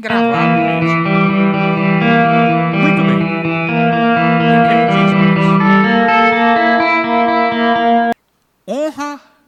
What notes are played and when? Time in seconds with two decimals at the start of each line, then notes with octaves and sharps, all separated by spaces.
0.10 A#3
0.34 E3
0.58 E3
0.82 E3
1.05 G3
1.30 E3
1.54 G3
1.77 E3
2.01 A#3
2.25 E3
2.49 E3
2.73 G3
2.97 E3
3.21 E3
3.45 E3
3.69 A#3
3.93 A#3
4.16 E3
4.40 A#3
4.65 E3
4.88 G3
5.12 E3
5.36 G3
5.60 A4
5.84 A#3
6.08 A4
6.32 A#3
6.56 E4
6.80 E4
7.04 A#3
7.28 E4
7.52 A#3
7.76 A#3